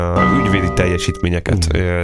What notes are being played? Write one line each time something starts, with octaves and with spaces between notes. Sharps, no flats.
C2 G2 B2 F#3 D#6 B6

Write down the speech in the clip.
ügyvédi teljesítményeket mm.